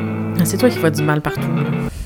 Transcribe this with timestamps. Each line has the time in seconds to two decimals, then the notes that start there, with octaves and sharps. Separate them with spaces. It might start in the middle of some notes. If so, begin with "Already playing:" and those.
Already playing: G#2 E3 A3
0.59 F#4
0.68 F4
0.76 F#4
0.98 F#4
1.28 G4
1.37 C#3 F3 A#3 G#4
1.57 A4
1.65 A#4
1.72 A4